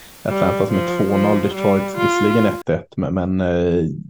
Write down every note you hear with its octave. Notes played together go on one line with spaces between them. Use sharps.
G3
F3
F3
G3
F4